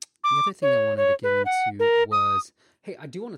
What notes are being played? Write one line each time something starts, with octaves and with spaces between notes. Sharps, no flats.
D6
C#5
C#5
B4
F#5
A#4
D#6